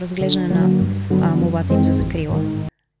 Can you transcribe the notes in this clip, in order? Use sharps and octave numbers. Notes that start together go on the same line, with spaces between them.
D3
F#3 A#3
G2
D3 F#3 B3
F#2
D#3 G#3 C4
A1
G#2 D#3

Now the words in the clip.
разглеждане на а, молбата им за закрила